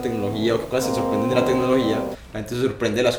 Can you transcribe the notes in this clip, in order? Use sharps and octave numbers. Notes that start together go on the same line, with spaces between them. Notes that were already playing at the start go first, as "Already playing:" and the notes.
Already playing: B3
D2 C#3 E3 A3
B2 G#3 A#3 C4
F#2 D3 F#3 A#3
B2 G3 A#3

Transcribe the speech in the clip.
tecnología o qué cosas te sorprenden de la tecnología, la gente se sorprende de las